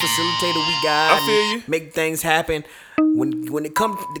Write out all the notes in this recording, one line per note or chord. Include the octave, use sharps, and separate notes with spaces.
A#5 C6
D#4
B5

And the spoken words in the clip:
facilitator we got. I feel you. Make things happen. When when it comes to